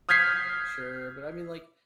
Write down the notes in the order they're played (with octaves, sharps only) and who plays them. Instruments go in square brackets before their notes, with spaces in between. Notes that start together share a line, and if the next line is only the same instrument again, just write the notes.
[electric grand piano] D#6 F6 G6 G#6 B6 C7